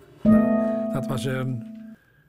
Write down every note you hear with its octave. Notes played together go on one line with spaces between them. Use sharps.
A3 B3 D#5